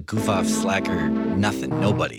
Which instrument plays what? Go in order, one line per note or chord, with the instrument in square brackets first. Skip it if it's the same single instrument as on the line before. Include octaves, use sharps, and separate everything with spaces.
[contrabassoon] G#1 [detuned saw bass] A3
[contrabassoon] C2
[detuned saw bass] B2 [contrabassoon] D#3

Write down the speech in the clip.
goof off slacker, nothing, nobody.